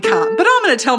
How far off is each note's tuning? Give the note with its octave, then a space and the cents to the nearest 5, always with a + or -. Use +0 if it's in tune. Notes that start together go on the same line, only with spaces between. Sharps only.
A4 +20